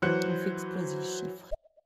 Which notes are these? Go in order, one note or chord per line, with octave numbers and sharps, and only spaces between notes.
E3 F#3 C5 F#6 C#7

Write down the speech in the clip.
ont fait exploser le chiffre.